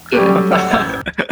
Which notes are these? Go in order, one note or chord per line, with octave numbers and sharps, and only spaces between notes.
F#3 G3 A3 C#4 G4
F#5 E6
A1 E6 G6 G#6